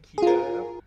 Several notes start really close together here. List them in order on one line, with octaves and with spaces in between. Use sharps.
G#4 F4 A#4